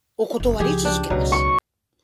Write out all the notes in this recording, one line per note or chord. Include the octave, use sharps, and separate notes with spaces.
F#1
C#2 F3 G4 G#4
D4 G5
C#2 B2 F#3 B3 D#4
C#6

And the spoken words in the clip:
お断り続けます。